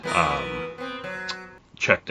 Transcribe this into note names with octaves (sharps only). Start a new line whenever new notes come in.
E3 B3 A#4
B3 C4
F#3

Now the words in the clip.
um, checked